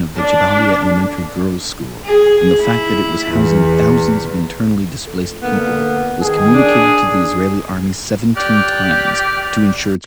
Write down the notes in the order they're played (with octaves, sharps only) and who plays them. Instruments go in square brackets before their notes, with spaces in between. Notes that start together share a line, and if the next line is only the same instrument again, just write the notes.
[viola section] D4
[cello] G#4
E4
E2
[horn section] D3 A#3 B3
[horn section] D#3 [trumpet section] G#4
[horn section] D4
[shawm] G4 [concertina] D5 F6 F#6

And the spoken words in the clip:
of the Jabalia Elementary Girls' School and the fact that it was housing thousands of internally displaced people was communicated to the Israeli army 17 times to ensure its